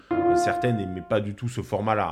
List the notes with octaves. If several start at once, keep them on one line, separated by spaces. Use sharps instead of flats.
F4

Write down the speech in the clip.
certains n'aimaient pas du tout ce format-là.